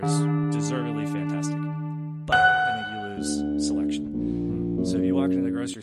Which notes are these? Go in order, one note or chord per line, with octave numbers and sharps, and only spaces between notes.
D#3 D4
F#5 F#6
D2
A#1
F#2